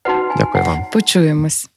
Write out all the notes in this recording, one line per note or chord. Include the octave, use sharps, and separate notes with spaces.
D#4 F#4 B4 F#5
G#5
F#5